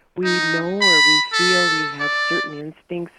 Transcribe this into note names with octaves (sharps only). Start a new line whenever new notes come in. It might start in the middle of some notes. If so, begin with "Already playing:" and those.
D#4
B5
A4
D5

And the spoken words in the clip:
We know or we feel. We have certain instincts.